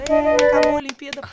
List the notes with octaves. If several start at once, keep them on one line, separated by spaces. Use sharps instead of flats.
D4 D#5
D#5
B4
D5
D4 D#5